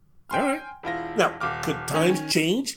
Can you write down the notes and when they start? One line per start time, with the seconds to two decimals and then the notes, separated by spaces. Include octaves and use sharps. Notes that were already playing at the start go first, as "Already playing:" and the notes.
0.29 G5 G#5 C6 F6
0.83 E1 E4 F4 A#6
1.40 D#1 F5 D6 F6
1.94 D#3 C#4 G#5